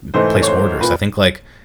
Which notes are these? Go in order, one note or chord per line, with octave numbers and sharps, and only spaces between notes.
G#2 E3 A3 C5
C#5
C5
A#2 B4